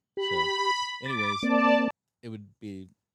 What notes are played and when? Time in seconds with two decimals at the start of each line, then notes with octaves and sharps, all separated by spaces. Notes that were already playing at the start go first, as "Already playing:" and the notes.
0.17 G4 B5
1.06 B5 D6 A6
1.43 A#3 C4 D5 A5